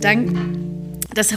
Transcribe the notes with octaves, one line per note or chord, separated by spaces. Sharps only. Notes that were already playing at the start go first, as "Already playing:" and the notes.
Already playing: D3
F3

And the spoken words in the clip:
Dank, dass